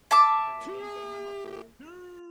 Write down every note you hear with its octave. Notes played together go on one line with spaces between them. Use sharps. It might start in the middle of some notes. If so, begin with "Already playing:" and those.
E5 A5 D6